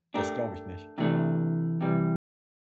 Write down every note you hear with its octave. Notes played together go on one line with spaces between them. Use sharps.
A3 D4 G4 A#4
C3 E3 A3 D4
C3 E3 G3